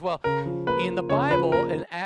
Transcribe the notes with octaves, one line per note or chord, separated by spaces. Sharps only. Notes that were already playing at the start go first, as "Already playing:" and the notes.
C#3 A#4
F3
A#3 B4
F4
C#3 C#5
F3 B4
A#3 A#4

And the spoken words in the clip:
Well, in the Bible, in